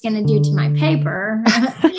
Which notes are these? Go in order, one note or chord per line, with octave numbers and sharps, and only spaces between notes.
D3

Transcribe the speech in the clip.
going to do to my paper.